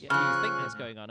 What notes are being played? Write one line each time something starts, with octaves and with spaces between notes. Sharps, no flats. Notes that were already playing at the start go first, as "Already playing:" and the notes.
C#3 F3 G#5 C#6 F6 F#6